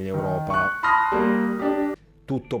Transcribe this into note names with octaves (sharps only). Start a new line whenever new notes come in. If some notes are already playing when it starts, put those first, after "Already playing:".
D#3
C#6 F#6
A5 B5 C6 D#6 F6 A#6
G3 A#3
D4 G4